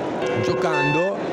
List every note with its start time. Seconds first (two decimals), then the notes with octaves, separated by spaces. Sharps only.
0.22 F#4 B4 C5
0.72 A5